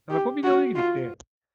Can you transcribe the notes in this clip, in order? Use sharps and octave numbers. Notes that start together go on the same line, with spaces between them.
G4
F#4
F4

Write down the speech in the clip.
あの、コンビニのおにぎりって、